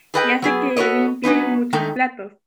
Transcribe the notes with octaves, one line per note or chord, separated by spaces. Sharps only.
G#4 A4 B4 D#5 F5 G5
F#3 B3 G#4
F#4 A4 B4 C#5 D#5
F#3 C#4 D#4 B4
D#3 G#3 A3 D#4 G5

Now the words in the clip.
y hace que limpie muchos platos.